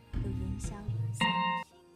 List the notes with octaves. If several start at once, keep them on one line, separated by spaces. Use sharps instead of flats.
D1 B1 D4
E3
A2 C3
F3 F#3 A3 C5 A#5